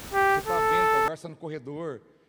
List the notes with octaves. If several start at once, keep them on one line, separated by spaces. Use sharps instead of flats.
G4
A4